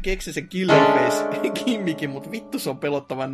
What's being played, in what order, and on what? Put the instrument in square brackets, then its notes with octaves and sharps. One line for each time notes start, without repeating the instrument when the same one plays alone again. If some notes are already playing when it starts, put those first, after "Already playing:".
[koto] G#3 A3 C#4 D4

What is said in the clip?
keksi sen killer face kimmikin, mutta vittu se on pelottavan